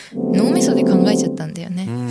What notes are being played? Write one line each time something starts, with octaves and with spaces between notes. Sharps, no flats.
D3 F#3 G3 A3 B3 C4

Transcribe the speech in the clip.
脳みそで考えちゃったんだよね、うん。